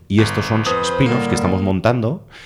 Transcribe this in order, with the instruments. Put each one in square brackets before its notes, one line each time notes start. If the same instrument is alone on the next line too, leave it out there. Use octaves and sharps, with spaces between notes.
[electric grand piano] G1
[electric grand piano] F2 D#6 [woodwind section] B4 C5
[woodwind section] A2 D3 G3 [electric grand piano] A#3